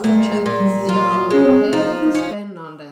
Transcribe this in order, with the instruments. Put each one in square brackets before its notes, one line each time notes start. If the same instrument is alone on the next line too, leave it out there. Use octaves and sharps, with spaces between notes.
[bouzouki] A#2 [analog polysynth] A3
[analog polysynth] G#3
[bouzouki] A#2
[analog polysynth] G3
G3
[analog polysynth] F#3 [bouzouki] F4
[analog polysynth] F#3
[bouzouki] G#3 [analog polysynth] C#4
[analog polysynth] C4
[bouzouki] F3 [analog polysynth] D#4
[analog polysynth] D#4
[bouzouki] C#4